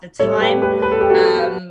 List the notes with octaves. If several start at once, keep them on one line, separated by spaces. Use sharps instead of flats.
A2 G3 A4 C#5
G4 B4
G4 B4
B4
A4
G4
F#4 A4